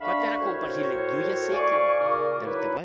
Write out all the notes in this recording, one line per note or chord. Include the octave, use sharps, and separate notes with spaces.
D3 D4 E5 F5 B5 C#6
A2 F#4 A#4 C5 C#5
D5 F5 G#5 C#6
A#2 C#3 D#4 F#4 A#4 D6
F#3 D#4 E4 B4